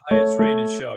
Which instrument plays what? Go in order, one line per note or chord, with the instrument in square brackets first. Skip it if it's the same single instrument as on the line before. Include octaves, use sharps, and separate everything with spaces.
[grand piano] A3 C#5
A3